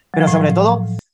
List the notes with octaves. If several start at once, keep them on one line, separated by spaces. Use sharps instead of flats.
F#3
F3
A2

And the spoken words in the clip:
Pero sobre todo,